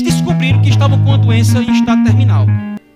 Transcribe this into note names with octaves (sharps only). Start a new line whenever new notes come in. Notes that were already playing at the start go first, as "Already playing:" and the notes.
Already playing: B3
E3
E3
G#2
G#2
D#3
G#2
A#3
A#3
A#3
A#3
G#2
G#3
G#3